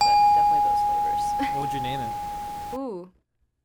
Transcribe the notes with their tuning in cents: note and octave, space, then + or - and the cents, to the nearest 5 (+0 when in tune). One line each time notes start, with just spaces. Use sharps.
G#5 -10